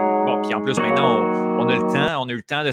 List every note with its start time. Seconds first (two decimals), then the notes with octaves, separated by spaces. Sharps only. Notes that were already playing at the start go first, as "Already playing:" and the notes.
Already playing: F#3 G#3 D#4 G#4 C#5
0.77 D#3 F#3 A#3 F#4 C#5
0.90 C#3
1.03 D#3